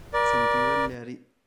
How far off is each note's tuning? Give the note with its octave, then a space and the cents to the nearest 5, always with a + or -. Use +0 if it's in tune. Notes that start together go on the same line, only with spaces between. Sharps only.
A#4 +35 D5 +0